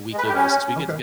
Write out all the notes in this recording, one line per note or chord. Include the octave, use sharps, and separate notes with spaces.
G#3
B4
A3
G4
C#4